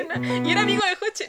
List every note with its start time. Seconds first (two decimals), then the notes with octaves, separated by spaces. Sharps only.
0.15 B2 B3
0.30 B4
0.45 E4
0.60 A3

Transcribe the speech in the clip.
buena, y era amigo de Joche.